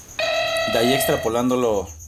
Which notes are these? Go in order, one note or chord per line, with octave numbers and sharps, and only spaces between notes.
D#5 E5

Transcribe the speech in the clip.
de ahí extrapolándolo